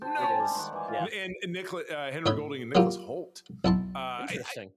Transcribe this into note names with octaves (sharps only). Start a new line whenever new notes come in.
A4 C5 G5
A4 G#5 A5
G3 G#3
D#3 D5 F#5
E3 G#5
F4
A2 C#5 D#5 E5 B5
F#3 A#3 E4 F4 G4
B1 E4 A5 C6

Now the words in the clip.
No, Yeah, and, and Nicholas, uh, Henry Golding and Nicholas Hoult. Uh, Interesting.